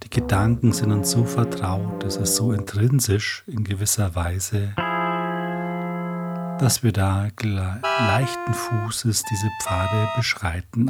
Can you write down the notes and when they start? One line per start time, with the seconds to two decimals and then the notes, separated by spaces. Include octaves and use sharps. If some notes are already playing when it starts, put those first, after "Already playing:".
0.13 C#2 B3
0.67 C#3 F3
1.89 G2
4.78 F3 E4 G#4
7.84 G4 E5 G#5 B5 E6 F6
8.21 F4
9.24 A5
9.66 E5 A#5 D#6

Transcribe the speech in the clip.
Die Gedanken sind uns so vertraut, es ist so intrinsisch in gewisser Weise, dass wir da leichten Fußes diese Pfade beschreiten,